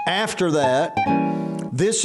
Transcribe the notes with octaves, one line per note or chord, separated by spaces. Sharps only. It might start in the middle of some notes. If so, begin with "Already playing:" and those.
Already playing: G#5
A5
G5
E3 G3 A#3 C#4 G#5